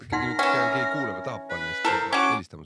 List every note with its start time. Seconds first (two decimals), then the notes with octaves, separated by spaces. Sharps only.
0.12 D#4 A#4 F#5 C6
0.39 E3 C#4 F#5
1.50 B4
1.85 E4 A4 A#4 C5
2.13 C#4 F#4 D6